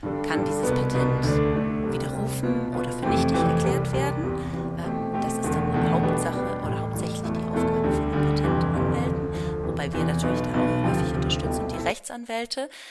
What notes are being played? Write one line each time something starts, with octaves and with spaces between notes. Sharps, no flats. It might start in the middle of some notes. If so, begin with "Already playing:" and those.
G2 D3 G3 D4 A4
G2 D3 G3 D4 A4
C2 B2 B3
C2 B2 B3
D2 D3 A3 D4
D2 D3 A3 D4
C2 C3 G3 C4
C2 C3 G3 C4
B2 B3 F4
B2 B3 F4
F2 C3 E3 A3 C4
F2 C3 E3 A3 C4
C2 C3 G3
C2 C3 G3
E2 C3 E3
E2 C3 E3
B2 A3 C4 G4
B2 A3 C4 G4
E1 E2 D3 A3
E1 E2 D3 A3
B2 G3 B3 D4
B2 G3 B3 D4
A1 A2 G3
A1 A2 G3
E2 B2 A3 E4 A4
E2 B2 A3 E4 A4
D2 D3 G3
D2 D3 G3
G1 F2 C3 E3
G1 F2 C3 E3
D2 D3 F3
D2 D3 F3
E2 C3 E3
E2 C3 E3
B1 B2 B3
B1 B2 B3
D2 C3 F3 C4
D2 C3 F3 C4
B2 G3 C4 E4 A4
C4 E4 A4